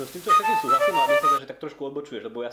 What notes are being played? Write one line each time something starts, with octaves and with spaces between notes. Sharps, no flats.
D#6
A5
E6
D5
A#5
D5
D#6